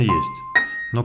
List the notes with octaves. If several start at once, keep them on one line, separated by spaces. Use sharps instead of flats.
C6
A#6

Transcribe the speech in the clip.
есть. Но,